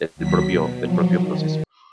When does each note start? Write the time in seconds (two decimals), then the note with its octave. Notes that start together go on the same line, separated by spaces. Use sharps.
0.16 D#2 F#3 B6
0.49 B2
0.82 F3 F#3
1.19 D#3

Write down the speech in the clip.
propio, proceso.